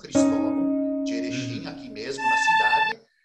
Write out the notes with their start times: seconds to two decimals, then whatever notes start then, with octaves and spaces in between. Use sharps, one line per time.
0.15 C#4 D#4
2.16 A5